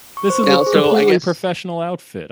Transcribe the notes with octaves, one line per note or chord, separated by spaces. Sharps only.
C#6
C5
G#4
F#5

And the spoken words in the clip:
this is Now, a so completely guess- professional outfit.